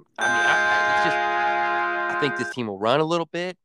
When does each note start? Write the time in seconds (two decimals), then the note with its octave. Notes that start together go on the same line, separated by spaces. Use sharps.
0.21 G#3 F4 G#5 G6